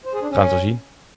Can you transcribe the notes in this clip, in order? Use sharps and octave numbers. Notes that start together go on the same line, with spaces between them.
C5
G#4
D4
C#4